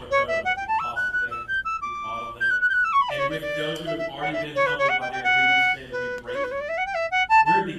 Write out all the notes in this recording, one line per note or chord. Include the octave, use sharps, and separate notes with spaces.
C#5
E5
F#5
G5
A5
E6
F#6
F#6
E6
G6
E6
D6
G6
F#6
F#6
G6
F#6
E6
C#6
B5
D5
C#5
D5
D5
E5
E5
F#5
E5
C#5
B4
C#5
F#5
G5
G5
F#5
B4
B4
C#5
B4
C#5
D5
E5
F#5
G5
E5
F#5
A5
A5